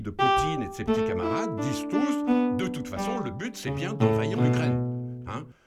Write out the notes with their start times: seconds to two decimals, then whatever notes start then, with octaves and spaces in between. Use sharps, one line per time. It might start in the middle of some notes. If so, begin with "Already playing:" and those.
0.19 G4
0.87 A3
1.23 E4
1.58 D4
1.93 D4
2.28 B3
2.97 G3
3.67 C#3
4.00 A2
4.36 B2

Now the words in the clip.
de Poutine et de ses petits camarades disent tous, de toute façon, le but c'est bien d'envahir l'Ukraine. Hein